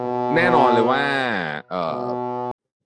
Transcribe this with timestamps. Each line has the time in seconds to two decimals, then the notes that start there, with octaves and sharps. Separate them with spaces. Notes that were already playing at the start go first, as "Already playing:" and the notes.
Already playing: B2
0.39 B2
1.89 B2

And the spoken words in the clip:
แน่นอนเลยว่าเอ่อ